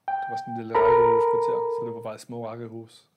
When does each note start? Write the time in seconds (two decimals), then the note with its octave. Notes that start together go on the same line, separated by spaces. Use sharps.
0.08 G5
0.75 A4 A#4 A#5 B5